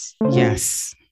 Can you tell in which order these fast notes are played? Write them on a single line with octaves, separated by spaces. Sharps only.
A3 C5 C#4 F4 F#4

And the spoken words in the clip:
Yes.